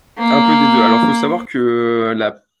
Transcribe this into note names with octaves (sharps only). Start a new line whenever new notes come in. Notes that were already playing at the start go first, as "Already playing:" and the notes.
A#3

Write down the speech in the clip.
Un peu des deux. Alors, faut savoir que la,